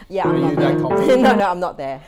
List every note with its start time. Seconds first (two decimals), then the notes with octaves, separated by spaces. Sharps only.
0.24 D#3 F3
0.57 D#3 F3
0.90 G3 A3
1.22 G#3 A#3